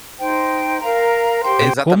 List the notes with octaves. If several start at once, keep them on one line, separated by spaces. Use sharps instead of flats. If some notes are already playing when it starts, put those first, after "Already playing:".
D#4 C5 G5
A#4 F5 A#5
G4 C5 G5 C6